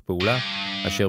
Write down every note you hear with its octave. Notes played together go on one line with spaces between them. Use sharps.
A2
G2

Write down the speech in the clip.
פעולה, אשר